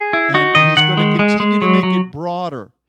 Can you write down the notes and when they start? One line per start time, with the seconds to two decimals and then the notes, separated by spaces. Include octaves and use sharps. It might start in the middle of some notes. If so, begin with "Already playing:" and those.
Already playing: G#4
0.13 E4
0.34 D#4 F#4
0.55 D#3 D#5
0.77 D#3 F#5
0.97 G#3
1.19 G#3
1.40 G#3
1.62 F#3
1.83 F#3